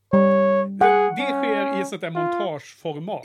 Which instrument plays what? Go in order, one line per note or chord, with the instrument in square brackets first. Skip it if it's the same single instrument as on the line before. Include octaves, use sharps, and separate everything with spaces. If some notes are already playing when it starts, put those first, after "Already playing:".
[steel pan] G3 [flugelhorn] C#5
[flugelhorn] G#4 [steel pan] F#5
[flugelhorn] C#4
F4